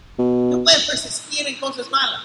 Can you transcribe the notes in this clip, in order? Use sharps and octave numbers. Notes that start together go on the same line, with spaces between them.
B2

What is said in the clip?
Tú puedes persistir en cosas malas.